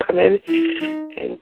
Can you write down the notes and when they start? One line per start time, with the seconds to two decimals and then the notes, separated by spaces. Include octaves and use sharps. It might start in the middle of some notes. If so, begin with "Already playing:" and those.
0.48 E4
0.80 D#4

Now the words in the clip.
come in and